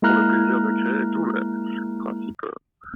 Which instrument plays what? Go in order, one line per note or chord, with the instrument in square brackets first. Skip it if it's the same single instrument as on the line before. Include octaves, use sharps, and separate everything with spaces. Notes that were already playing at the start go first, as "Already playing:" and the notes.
[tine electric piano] G#3 A#3 E4 A#5 F6 F#6